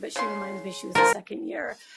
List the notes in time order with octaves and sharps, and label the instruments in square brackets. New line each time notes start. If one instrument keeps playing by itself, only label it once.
[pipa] C#3 C6
[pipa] D3 F3 [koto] A#4